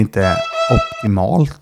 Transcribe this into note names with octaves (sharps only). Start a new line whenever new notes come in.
E5
E5